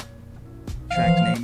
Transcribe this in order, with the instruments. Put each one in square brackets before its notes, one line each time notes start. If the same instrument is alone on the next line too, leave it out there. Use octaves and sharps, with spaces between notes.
[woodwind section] E3 F3 [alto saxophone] F5